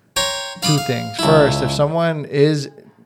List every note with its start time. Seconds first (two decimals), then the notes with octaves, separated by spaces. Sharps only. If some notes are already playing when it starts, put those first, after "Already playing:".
0.16 C#5 G5 A#5 C6 C#6
0.62 F5 B5 D6 D#6
0.78 F5
1.19 C#2 E4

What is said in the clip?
two things. First, if someone is,